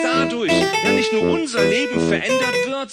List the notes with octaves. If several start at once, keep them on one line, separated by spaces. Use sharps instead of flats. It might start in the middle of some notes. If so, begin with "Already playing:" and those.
Already playing: E4
E2
F2 E4
G4
A4
G2 A4
F2
E2 B4
E2
C5
B4
B4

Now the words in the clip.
dadurch ja nicht nur unser Leben verändert wird,